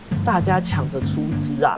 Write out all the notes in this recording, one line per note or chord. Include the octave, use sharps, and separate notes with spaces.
G2 D3 F3 A3
G2 D3
G2 D3
G2 D3 A3 C4
G2 D3 A#3 D4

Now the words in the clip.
大家抢着出资啊！